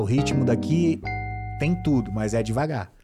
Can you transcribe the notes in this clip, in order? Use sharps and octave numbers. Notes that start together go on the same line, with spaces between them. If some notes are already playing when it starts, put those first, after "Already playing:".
C2 C3 G3 D4 G#4 F5
F#2 G3 A#3 B3 D#4
A1 G#2 F#5 C7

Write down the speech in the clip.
O ritmo daqui tem tudo, mas é devagar.